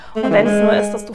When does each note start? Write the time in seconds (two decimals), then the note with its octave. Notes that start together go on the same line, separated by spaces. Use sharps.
0.15 A3
0.23 C4
0.30 E3
0.38 D3
0.45 G#3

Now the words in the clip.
Und wenn es nur ist, dass du